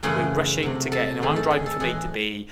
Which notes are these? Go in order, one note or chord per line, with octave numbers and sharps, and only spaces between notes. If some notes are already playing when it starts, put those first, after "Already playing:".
F#2 C#3 E3 A3 G#4
C3 F#3 A3
A4
G#2 D#3 F#3 A3 G#4
A4
G#4
A4
A2 E3 G#3 G#4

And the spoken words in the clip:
We're rushing to get, and I'm driving from A to B.